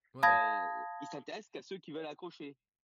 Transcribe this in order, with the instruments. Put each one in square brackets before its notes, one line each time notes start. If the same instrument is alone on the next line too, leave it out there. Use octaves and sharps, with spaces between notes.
[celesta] F5 A5 B5 D#6 G#6 A#6